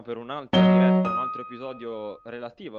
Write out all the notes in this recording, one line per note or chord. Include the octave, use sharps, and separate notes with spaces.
F#3 D#5 G7
D#6